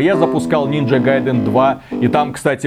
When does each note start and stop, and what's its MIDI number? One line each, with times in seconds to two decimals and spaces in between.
0.12 0.34 48
0.36 0.64 40
0.64 0.88 45
0.91 1.25 35
1.32 1.71 32
1.91 2.29 31